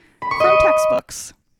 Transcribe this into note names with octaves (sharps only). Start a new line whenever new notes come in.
B5
C#6
D#5